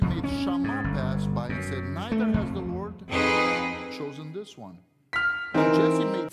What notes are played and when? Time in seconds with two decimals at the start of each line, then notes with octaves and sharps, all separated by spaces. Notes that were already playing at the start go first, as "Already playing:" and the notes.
0.01 F2
0.24 C#4
0.64 G#2
0.84 G1
1.49 F#2
2.12 A3
2.34 F2
3.10 F2 C4 D#4 G#4 B4
5.13 F6 B6
5.54 E3 C4 D#4 G#4 A#4